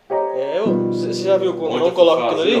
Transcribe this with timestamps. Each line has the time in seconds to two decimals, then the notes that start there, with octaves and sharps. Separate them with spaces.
0.10 G4 C5 C#5 D#5 G5 A#5
0.65 B2 D#3 F3 G3 B3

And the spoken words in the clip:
É, ô. Você já viu como Onde não eu coloca aquilo fazer, ali?